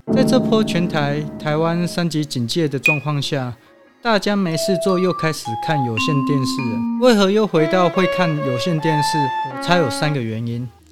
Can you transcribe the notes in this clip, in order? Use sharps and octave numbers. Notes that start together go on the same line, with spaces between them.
C#2 A2 D#3 F#3 A3
D#7
E5
D6
G#5
C4
A#3
E4
C#5
C#5
A5
C#4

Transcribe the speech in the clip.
在这波全台台湾三级警戒的状况下，大家没事做又开始看有线电视了。为何又回到会看有线电视？我猜有三个原因。